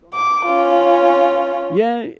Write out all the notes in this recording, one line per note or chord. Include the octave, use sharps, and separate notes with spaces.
D6
C#4 F4